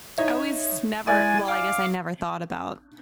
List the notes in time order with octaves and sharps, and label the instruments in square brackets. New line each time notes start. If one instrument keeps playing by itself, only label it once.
[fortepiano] D#4 C#5 E5
[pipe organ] G#3 G#5 A6 [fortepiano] E4 G#4 D5
[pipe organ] F5 D6